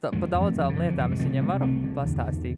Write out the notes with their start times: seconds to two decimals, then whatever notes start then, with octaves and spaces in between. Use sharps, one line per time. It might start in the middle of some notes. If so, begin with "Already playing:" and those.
0.12 F2 E3 G#3
0.34 F2
0.41 F3 A3
0.55 C3
0.69 D3 F3
0.77 F2
0.89 F3
0.98 C2 E3
1.11 G#3
1.19 C3 F3 A3
1.40 C3 G#3 B3
1.62 C2 A3 C4
1.84 D3
2.05 E2
2.26 D3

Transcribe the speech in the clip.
da, pa daudzām lietām es viņiem varu pastāstīt,